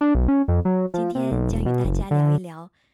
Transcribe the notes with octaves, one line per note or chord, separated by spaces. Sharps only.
D4
B1
C#4
F2
F#3
F3
C3
B1
E1
B2
F#1
D3